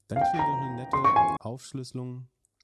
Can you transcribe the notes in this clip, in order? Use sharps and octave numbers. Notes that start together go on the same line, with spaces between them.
F5
G5
A#5
C6
C#6
G#5